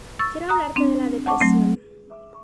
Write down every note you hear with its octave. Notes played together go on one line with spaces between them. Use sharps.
C#6 E6 A6
A#5 D#6 F#6
C4 D4
F#5 A5 C#6 D6
F#3 A3 C4